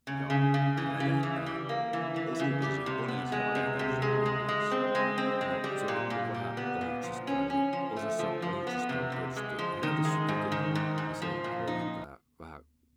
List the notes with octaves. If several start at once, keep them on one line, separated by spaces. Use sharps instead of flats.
C#3
C#3
C#3
E3
C#3
E3
G3
A#3
E3
E3
C#3
G3
C3
B3
G#3
C3
C3
G#3
G#3
G#3
C4
G#3
C4
G#3
G3
A#2
A#2
G3
B3
A#2
F3
C#4
C#4
F3
A3
F3
F3
B3
C3
C3
G#3
F3
D#3
G#3
G#2
D#3
G#2
G#2
F3
A#2
D#4